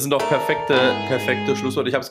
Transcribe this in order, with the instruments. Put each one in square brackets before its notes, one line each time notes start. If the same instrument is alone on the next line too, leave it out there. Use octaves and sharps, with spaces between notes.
[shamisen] A3 [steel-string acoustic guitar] A4 A#4 D5
[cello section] G#2 [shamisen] B3 E4 [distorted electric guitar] G#4